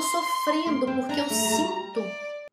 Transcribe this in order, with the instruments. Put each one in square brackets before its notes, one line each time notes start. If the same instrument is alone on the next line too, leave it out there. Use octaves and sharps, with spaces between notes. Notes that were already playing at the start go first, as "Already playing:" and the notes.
Already playing: [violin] C6
[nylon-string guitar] A#3
C4
[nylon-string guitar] D4 [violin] A#5
[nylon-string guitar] A3
A3
G3
[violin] D5